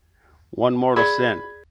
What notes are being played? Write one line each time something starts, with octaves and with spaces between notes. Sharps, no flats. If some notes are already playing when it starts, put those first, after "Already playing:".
G#4 D5 B5 G#6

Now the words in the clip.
One mortal sin,